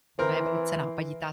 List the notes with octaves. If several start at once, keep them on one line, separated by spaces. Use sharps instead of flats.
E3 C4 A#4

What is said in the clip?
Ona je velice nápaditá.